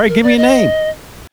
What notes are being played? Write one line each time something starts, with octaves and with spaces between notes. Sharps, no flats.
A#4
D5
D#5